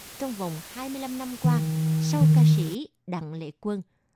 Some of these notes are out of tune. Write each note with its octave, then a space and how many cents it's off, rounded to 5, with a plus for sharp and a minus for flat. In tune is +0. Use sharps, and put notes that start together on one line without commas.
D#3 +30
D#3 -5